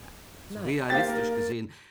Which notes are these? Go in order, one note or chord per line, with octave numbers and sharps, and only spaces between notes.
A#3 D#4 G4 C5 F5 G5 A6
A#3 A#4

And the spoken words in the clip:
nein. Also nein. realistisch gesehen